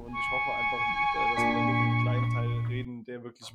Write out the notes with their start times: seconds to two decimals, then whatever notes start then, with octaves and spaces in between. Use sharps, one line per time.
0.13 G#5 C#6
1.37 A#2 D4 B6